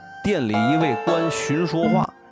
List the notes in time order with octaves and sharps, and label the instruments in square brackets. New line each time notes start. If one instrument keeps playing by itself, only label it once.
[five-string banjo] E3 [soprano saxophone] F5
[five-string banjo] G#3 [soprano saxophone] A4
[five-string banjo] G3 C#5 E5
[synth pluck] D#3 A3 [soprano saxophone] F5